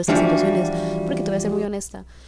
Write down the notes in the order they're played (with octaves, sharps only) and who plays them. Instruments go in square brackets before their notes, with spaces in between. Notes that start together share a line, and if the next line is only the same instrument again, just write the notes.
[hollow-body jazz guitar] E3 F3 G3 D4 F#4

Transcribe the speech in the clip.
estas situaciones, porque te voy a ser muy honesta,